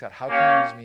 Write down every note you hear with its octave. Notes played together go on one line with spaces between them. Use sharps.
A#3 C#4 G4 C#5 F5